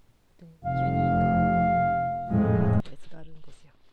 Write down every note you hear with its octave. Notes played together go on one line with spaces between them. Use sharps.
F1 F5
F2 A2 G#3